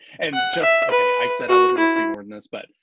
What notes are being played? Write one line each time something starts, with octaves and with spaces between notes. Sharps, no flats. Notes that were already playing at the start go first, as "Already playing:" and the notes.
F#5
E5
B4
F#4
E4